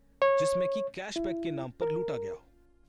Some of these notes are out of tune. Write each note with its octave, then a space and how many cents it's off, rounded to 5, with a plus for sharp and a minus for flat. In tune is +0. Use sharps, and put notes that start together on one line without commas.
C#5 -20
E4 +25
A#4 -5